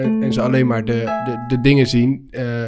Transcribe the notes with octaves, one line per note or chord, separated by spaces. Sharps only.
A3
E5 G#5